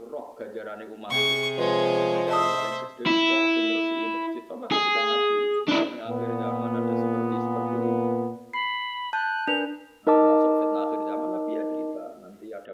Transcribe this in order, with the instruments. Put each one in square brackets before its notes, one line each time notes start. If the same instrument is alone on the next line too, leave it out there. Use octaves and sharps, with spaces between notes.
[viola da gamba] C3 G#4 [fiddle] C#6
[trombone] F3 [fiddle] G#3 C#5 [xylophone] B4
[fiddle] C5 E5 [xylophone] D#5 A5 D#6
[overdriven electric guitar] E4
G#4
D4 E4
[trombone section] A#2 B3
[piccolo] B5 [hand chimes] C7
[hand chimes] A5 G6 [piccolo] F#6
[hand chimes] D4 A#4 B4 [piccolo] F7
[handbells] D#4 A#4 D#5 A5 D6